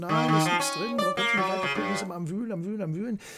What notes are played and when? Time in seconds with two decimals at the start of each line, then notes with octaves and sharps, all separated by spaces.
0.09 D#3
0.28 D#3
0.46 F3
0.60 C#4
0.98 D5
1.17 A#3
1.37 F#3
1.63 C#3
1.75 G2